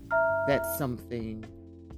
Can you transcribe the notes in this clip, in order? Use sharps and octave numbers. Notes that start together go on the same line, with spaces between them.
E5 A#5 F6